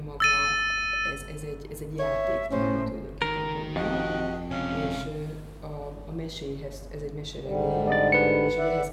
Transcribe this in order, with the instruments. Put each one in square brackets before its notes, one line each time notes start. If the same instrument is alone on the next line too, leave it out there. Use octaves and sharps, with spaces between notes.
[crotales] E6 A6 D#7
[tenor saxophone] C#5 [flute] E5
[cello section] A2 [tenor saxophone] C#4 [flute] C5
[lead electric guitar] D#3 [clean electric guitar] A#4
[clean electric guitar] F2 [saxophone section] C3 F#4 D#5
[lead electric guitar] C#2 C3 [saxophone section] C#4 F5
[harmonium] G#2 D3 G3
[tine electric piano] D5 D#5 A6
B4 C#7
[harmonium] D5 E5 F#5